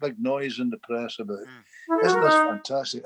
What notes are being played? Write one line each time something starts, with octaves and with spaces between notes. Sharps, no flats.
E4
A4
F#4
A#4
D#4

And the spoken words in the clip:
big noise in the press about. Mm. Isn't this fantastic?